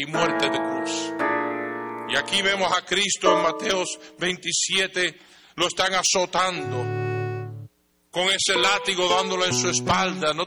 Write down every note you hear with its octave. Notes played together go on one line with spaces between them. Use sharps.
A2 E3 A#3 G#5
A#2 D4 G#4 E5
D#4 A4 D5 D#5 B5 D6
A2 D3 F#4
B4
A4
B2
F#3